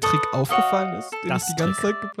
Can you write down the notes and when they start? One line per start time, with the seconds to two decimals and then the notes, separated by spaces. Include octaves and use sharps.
0.03 A4 B4 C#6 D#6
0.49 F#4 C#5 D#5 F5
1.12 A4
1.42 F#5
1.59 D5 E5